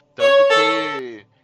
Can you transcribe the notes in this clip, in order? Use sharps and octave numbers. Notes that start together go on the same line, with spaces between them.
C#5
A4